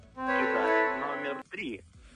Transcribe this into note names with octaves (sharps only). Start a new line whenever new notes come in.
C4
B4 C#5
A4
E4 B4 C#5
C4
C4